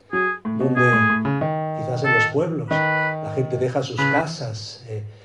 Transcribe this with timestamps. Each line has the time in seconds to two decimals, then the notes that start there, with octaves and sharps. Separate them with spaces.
0.13 F#3 G#4
0.45 A2
0.60 B2
0.76 B2 G#4
0.93 A2
1.10 A2
1.25 C#3
1.41 D#3
2.05 A4
2.70 D#3 B4
3.98 C#3 B4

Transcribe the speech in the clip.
donde quizás en los pueblos la gente deja sus casas, eh,